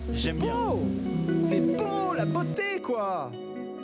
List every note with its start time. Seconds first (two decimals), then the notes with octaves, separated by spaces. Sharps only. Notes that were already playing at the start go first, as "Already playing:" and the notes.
Already playing: C#2
0.08 A#3
0.23 A#3
0.39 F3
0.54 C4
0.68 G2
0.83 G3
0.99 G3
1.13 E3
1.28 E4
1.43 E4
1.58 B3
1.73 E4
1.89 B3
2.03 E4
2.18 D#3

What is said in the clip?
c'est J'aime bien. beau C'est beau, la beauté, quoi